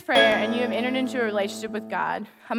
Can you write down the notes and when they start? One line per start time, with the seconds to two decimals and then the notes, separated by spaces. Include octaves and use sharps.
0.15 A2 B3 C#4 A4 G#6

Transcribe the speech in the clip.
prayer and you have entered into a relationship with God, I'm